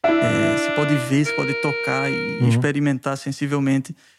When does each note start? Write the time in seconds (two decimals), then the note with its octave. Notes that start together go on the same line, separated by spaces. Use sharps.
0.04 D4 E4 E5
1.25 A#4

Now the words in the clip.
é, se pode ver, se pode tocar e uhum. experimentar sensivelmente